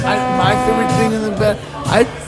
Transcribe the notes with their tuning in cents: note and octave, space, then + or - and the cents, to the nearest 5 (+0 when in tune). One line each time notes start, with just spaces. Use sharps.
B3 +40